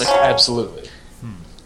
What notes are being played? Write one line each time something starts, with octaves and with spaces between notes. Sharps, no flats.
C#3 F#3 A3 C#4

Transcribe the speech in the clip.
yes, absolutely.